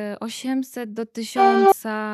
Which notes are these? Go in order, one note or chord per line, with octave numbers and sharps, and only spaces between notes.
G4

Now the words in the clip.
800 e, do 1000,